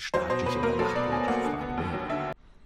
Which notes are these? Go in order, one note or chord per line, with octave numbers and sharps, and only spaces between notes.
F#3 C5
B2 C5
B2 B4
A#3 A#4
F#3 A4
B2 D5
B2 G#5
A#3 F#5
D3
B3
D#2
F#3
D3 E5